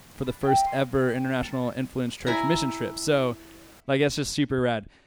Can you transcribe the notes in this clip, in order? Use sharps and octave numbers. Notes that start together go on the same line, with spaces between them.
D4 B5
E5 G5 A#5
A#3 D#4 D#5 C6
G5
A#4 A5
E4 G#5 A#5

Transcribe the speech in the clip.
for the first ever International Influence Church mission trip. So, like, that's just super rad.